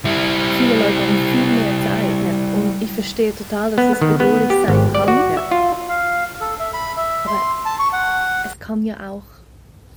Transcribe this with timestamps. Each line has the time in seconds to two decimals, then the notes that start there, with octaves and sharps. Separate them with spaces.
0.05 G3 E4
3.78 B3
4.02 D#3
4.20 B3
4.50 G4
4.68 G#1
4.95 D5
5.08 F#4
5.37 E5
5.51 F4
5.89 F5
6.41 A4
6.59 E5
6.74 B5
6.97 E5
7.27 C6
7.65 A5
7.79 C#6
7.93 F#5